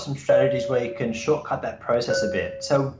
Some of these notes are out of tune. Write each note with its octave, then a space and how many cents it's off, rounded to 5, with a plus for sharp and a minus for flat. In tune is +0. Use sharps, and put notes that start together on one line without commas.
C#5 +40
C#5 -30